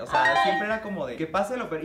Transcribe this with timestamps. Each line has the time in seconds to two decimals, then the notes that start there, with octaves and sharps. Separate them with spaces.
0.15 A5
0.25 A#6
0.36 G5